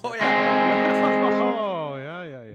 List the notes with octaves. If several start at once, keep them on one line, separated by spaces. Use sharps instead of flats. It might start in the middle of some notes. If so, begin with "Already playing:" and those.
G#3 C4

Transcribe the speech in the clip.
Oh ja, ja. ja. Oh, ja, ja, ja.